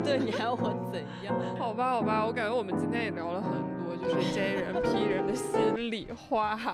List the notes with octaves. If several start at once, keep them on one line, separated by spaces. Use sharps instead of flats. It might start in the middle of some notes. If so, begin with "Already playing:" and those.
Already playing: A2 F3 G#3 C4 E4
B2 F#3 A#3 B4
B2 F#3 A#3 C5
G2 E3 G#3 B3 D4
G2 E3 G#3 B3 D4
C3 D#3 F#3
B4
C3 D#3 F#3 C5
B4
B4
D3 G3 A#3 C#4 E4 A#4
G4
G#4
G4
G#4
D3 G3 A#3 C#4 E4 A4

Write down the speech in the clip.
对你还要我怎样？好吧，好吧，我感觉我们今天也聊了很多，就是对 J 人、P 人的心里话。